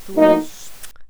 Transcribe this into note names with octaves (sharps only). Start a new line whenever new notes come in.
A2 F#3 A#3 D#4